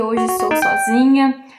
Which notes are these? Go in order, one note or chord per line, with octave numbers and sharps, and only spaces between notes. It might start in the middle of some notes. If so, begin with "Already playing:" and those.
F#4
F#4
F#4
D#4
G5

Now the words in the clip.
Hoje sou sozinha,